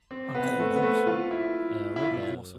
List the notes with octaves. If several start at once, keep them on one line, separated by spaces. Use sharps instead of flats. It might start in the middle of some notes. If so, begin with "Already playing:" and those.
C4
C4
B3
A3
B3
A3
F4
E4
E4
F4